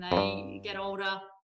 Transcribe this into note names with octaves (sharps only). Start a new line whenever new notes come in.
F2
G2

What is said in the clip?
they get older